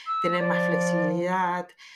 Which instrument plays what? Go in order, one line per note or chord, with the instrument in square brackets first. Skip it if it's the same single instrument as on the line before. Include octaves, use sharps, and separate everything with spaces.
[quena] E6
[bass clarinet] F3 [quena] D5